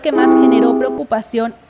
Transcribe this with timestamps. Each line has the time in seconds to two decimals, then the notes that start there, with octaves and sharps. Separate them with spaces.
0.13 G#4
0.15 E4
0.18 C4
0.21 G4